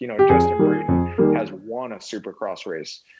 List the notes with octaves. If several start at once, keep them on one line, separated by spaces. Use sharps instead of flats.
G4
F2 G#4
D#3 G3 A#3
F2
D#3 G3 A#3